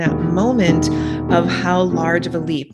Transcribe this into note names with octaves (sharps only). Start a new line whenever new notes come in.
E1 D#2 D#3
E1 D#2 D#3
B2 F#3 A3 C4 F4
B2 F#3 A3 C4 F4